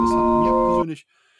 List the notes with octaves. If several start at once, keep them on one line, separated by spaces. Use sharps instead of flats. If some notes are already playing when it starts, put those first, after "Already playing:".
Already playing: A#3 F4 A#5 C6
D#5
A#5
C5